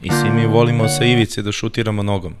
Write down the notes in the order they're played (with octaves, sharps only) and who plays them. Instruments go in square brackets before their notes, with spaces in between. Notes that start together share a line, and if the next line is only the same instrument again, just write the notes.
[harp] D3 A#3 F4 G6
C#5 F#5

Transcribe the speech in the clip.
I svi mi volimo sa ivice da šutiramo nogom.